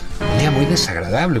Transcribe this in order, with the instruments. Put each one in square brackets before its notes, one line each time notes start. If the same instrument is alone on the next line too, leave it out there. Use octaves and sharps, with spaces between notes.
[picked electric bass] C2 F2 D3 [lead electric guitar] F#3 G#4 [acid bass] G#3 [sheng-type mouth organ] D#5 G#5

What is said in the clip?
un día muy desagradable.